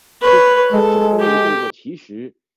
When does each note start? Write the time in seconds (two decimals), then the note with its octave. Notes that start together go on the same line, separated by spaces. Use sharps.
0.22 B4 C#5
0.72 G#3 A4
1.20 G4